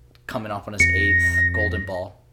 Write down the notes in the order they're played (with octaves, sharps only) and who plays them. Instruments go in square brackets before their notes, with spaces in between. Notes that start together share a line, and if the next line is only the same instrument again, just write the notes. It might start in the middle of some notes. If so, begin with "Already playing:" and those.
[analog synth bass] F2 [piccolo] A#6 [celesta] C#7